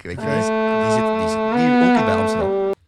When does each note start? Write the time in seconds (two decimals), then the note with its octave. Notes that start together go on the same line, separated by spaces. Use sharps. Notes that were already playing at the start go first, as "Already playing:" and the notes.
0.21 A3
1.52 B3
1.97 A3
2.41 G3